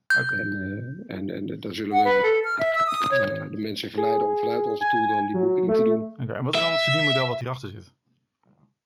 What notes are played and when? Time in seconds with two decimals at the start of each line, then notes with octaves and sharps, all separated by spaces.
0.10 G6
1.92 F#5
2.05 B4
2.23 A4
2.44 F6
2.59 E5
2.75 E6
2.87 D#6
3.11 C#5
3.97 G#4
4.81 G#5
5.34 F#3
5.68 A3
6.55 E5